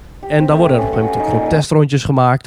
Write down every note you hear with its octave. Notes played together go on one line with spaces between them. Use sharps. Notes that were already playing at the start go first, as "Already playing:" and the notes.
G4
C4
A3
B4
C#4
F#4
A#3
D#4
A#2
B4